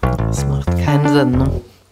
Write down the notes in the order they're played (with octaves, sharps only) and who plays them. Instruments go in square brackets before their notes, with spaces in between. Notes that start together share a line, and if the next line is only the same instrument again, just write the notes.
[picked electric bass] B1
A1
C#2
F2
D3
D4
E1